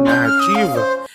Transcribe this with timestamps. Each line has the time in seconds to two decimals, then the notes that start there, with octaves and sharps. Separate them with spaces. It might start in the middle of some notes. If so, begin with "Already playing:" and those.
Already playing: C#4
0.09 G6
0.25 F6
0.40 D#6
0.55 F5
0.75 C5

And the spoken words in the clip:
narrativa,